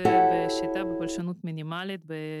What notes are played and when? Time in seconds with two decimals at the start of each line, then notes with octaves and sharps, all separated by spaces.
0.05 E4 F#4 G4 A4 C#5 F#5